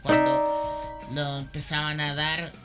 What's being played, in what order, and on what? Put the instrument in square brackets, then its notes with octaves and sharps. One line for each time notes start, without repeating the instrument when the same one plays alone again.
[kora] D#4 D5 E5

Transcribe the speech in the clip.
cuando lo empezaban a dar